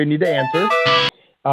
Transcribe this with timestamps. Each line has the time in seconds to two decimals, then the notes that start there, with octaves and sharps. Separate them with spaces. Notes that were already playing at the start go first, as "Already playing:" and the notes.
0.25 E5
0.38 A5
0.54 G#4 D#6
0.70 B4 E5 D6
0.86 C#2 E4